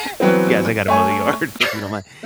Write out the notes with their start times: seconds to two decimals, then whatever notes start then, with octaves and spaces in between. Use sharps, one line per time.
0.20 E3 F#3 B3 C4
0.88 A3 C#5 G#5 C#6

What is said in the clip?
guys. I got to mow the yard if you don't mind.